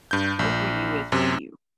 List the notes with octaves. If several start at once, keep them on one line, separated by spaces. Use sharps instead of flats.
G2 G6
A#1
F#2 C3